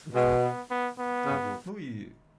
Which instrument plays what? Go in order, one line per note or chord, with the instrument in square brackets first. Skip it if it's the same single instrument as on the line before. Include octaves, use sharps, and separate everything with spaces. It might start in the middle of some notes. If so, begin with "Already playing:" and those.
[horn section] B2 [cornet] G#3
[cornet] B3
B3
B3
[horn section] C#3